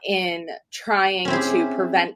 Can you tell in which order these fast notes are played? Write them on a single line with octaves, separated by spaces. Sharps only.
C#4 C4 E4 G#4 G4